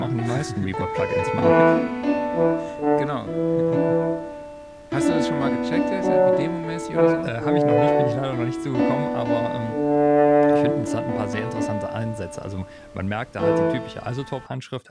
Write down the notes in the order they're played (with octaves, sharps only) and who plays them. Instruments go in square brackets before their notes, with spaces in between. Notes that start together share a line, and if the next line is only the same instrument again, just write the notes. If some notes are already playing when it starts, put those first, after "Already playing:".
Already playing: [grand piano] E4 F#4
F#4
A4
B4
B4
A4
B3
[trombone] E3 [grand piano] A3
[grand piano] B3
D4
[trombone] E3
D3
[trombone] E3 [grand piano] E4
[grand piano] D4
E4
D4
B3
B3
D4
[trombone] F#3 [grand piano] D4
[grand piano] E4
A4
[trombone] E3
D3
[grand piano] B4
A4
F#4
E4
D4
B3
D4
[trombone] D3
[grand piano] E4
D4
B3
A3
D4
[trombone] E3 [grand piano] A3